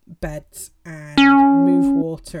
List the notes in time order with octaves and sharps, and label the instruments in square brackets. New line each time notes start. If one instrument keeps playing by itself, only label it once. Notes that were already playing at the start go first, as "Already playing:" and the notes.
[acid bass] C#4